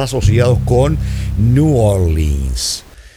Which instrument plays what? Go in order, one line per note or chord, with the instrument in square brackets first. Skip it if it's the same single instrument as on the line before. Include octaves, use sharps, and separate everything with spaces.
[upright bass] C2 G2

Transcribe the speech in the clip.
asociados con New Orleans.